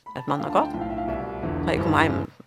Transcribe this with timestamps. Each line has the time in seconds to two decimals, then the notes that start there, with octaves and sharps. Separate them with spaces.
0.06 B5
0.17 A5
0.28 G5
0.39 D2 D3 F3 F5
0.50 A5
0.62 G5
0.73 B1 A2 F3 G5
0.81 F5
0.90 E5
0.98 F5
1.07 C2 B2 G3 E5
1.42 E1 E2 D3 F3
1.77 G1 G2 E3 G3 C5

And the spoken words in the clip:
at man har gått. Så jeg kom hjem